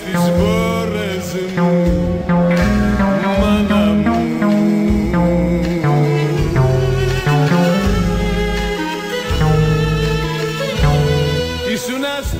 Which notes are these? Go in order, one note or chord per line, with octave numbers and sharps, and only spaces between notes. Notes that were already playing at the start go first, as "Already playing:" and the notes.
F3
F3
F3
G#3
G3
G3
G#3
G#3
A#3
G#3
F3
D3
C3
D3
F3
G3
F3
D#3
D3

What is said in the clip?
τις μπόρες μου. Μάνα μου Ήσουν